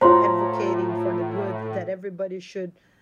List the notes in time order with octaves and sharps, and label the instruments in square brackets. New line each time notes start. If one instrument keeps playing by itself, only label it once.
[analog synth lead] A2 [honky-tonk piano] F4 F#4 A#5 [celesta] C5 C#5 C6